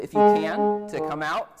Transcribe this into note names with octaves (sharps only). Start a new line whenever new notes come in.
G#3
G#3
D#3